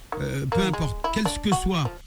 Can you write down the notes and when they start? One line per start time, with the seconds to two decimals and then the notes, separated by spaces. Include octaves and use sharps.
0.12 D#3
0.52 A#3
0.73 G#3
1.04 E4
1.25 D4
1.52 F#4
1.85 F3